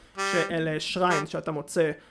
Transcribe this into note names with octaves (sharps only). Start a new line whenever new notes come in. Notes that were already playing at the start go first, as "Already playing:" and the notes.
G3
G3